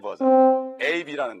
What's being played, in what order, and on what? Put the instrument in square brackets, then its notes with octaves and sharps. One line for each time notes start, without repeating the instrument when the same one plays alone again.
[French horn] C4